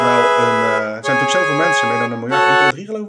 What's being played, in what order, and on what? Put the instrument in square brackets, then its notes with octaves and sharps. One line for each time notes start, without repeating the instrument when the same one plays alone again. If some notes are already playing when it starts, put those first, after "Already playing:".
Already playing: [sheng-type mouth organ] G#4 B4 E5
G#4 C#5 G#5
F#4 A4 C#5 F#5 A5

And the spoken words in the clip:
wel een. Uh, er zijn natuurlijk zoveel mensen, meer dan een miljard, 1,3 geloof